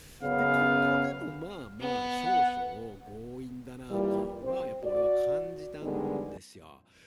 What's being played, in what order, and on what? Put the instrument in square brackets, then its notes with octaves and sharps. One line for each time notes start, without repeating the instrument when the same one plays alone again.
[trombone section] F#2 C#3 B3 [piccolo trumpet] F5
[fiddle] B3
[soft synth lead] F#5
[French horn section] A#2 E3 G3
C4
F#4 D5
D3 D#3 G3 G#3 B3